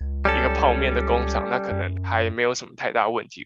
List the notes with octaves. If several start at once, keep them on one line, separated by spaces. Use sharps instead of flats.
C#2
G3 C#4 A4
F#2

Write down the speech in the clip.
一个泡面的工厂，那可能还没有什么太大问题。